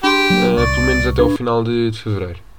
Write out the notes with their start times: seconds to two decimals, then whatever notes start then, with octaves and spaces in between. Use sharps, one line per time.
0.04 D4 G4 C6
0.30 F#3 A#3
0.57 C2 D5 C#6
1.19 D4 B4